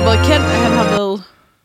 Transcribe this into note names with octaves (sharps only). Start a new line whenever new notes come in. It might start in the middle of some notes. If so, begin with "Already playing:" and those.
Already playing: F2 F3 F6
F2 D#3 D#6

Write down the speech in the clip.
været kendt, at han har været